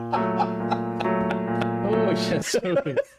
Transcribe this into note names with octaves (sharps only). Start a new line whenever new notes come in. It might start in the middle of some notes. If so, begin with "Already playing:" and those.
Already playing: A#2
F#3 A3
A#2
F#3 A3
A#2
F#3 A3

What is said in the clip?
Poxa,